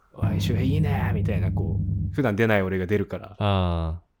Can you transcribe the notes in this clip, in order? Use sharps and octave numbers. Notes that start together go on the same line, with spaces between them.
G#1 D2 G2 E3